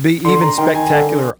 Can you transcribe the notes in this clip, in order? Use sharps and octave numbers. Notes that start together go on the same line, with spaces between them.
D3 C6
A#5
D#3 G5
G#5
D3